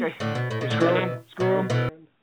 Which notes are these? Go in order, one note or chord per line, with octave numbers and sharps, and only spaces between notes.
A2 D3
B2
A2
B2
A2 D3
B2 E3
B2
B2 E3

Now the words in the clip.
Okay. Okay, Screw 'em, screw around.